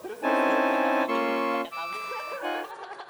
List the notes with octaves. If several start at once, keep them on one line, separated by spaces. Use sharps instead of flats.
C4 C#4 D#4 E4 G#5 A5
A#3 C#4 F4 C6 C#6 E6
D6 E6
D#4 F4 F#5 G#5